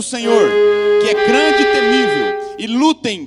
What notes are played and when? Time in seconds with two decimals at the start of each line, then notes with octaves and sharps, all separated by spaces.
0.23 G#3 G#4
1.14 G4 G#4